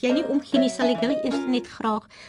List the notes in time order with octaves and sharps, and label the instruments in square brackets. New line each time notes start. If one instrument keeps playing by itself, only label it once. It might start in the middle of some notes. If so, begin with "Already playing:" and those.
[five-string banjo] A#3 C4 C5 D#5 A#5
F#3 C#5 E5
D4 E5 G#5
E3 E5
D#5
C#4 F4 A#4 D5 A#5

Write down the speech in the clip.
jy nie omgee nie, sal ek jou eers net graag